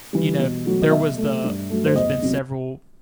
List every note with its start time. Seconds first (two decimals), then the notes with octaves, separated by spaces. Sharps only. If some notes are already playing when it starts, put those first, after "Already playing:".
0.13 E3 G3
0.39 B2
0.65 F#3 A3
0.82 D#5
0.91 B2 E5
1.17 A3
1.44 G2
1.70 F#3 A3
1.86 C5
1.96 E2 D#5
2.22 C3 F#3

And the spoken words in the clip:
you know, there was the there's been several